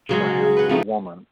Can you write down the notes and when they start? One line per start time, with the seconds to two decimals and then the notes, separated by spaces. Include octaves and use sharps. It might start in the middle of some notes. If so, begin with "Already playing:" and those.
0.09 C#3 F#3 G#3
0.38 G#4
0.57 B4 F#5
0.69 F3 A3 C4 D#4